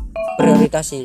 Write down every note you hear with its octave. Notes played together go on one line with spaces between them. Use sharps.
E5
F#5
F#3 A3 C#4 A4 A5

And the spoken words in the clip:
prioritasin.